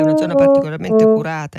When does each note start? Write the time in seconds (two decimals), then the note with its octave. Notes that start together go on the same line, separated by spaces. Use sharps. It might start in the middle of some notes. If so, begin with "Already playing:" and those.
Already playing: D#4
0.32 C#4
0.89 A3